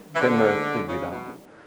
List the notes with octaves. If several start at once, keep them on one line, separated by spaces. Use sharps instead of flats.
E3
D3
C#3
B2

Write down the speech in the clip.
bemøter vi dem?